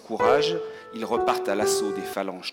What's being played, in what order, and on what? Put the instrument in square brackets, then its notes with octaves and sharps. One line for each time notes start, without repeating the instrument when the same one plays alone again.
[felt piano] B4
A4
F#4
G4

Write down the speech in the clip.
courage, ils repartent à l'assaut des phalanges